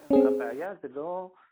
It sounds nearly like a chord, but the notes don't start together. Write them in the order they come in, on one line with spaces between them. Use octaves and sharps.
C#4 G#4 C4